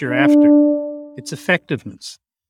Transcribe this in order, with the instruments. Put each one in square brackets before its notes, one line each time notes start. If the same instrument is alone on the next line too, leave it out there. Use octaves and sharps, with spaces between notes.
[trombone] D4